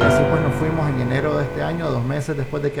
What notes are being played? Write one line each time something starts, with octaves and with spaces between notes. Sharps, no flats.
G1 C3 B3 E5 F6 G7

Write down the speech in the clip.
Y así pues nos fuimos en enero de este año, dos meses después de que